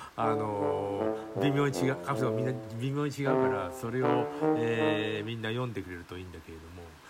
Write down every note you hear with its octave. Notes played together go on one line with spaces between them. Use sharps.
D3
D3
A2
G2
F2
A2
C3
D3
D#3
D#3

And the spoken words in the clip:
あの微妙に違う各党みんな微妙に違うからそれを、えーみんな読んでくれるといいんだけれども、